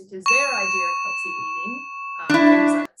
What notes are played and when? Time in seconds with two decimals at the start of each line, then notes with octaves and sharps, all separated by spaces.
0.26 C#6 E7
2.29 D4 E4